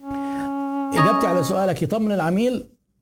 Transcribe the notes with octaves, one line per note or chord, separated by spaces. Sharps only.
C#4
C#5 D#5 A#5